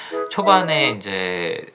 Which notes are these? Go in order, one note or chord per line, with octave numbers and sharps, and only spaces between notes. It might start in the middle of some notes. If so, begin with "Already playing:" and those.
E4 G#4 B4
D#4 G#4 B4 E5
D#5
C#5
D#5
D#4 G#4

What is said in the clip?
초반에 이제